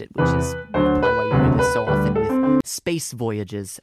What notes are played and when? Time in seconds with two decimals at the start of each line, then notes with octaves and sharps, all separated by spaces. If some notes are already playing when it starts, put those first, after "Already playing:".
0.18 E2 C3 E3 B4
0.74 D2 D3 F#3 C5
1.02 B4
1.31 E1 D2 C3 F#3
1.59 B4
1.87 D2 D3 G3 B4
2.15 A4
2.29 C4
2.43 D3 C4